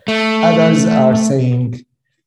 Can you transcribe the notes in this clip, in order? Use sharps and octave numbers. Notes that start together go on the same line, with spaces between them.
A3